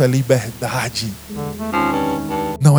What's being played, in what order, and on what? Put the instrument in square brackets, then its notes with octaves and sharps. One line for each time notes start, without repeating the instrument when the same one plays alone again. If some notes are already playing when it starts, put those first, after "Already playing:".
[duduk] D3
A3
[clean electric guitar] G#2 D#3 [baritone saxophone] F3 [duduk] C#4
[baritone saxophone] G2
G2